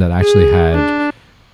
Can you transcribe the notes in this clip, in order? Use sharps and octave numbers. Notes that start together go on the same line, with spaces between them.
G#4
D4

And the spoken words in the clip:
that actually had.